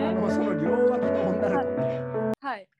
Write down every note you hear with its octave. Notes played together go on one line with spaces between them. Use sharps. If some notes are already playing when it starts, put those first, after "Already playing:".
Already playing: F#2 A3
D4
B3
F#2
B3
C3
A3